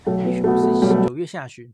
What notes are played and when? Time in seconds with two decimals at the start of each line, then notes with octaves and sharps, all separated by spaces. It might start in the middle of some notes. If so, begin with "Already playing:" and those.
0.06 B1 A3
0.25 B3
0.44 B2 A3 B3
0.63 A3
0.82 B1 G3
0.91 A3